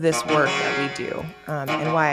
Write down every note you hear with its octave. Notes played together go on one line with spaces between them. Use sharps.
A#2
A#2 D#3
C#3 F#3
A#2 D#3
A#2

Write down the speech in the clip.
this work that we do um, and why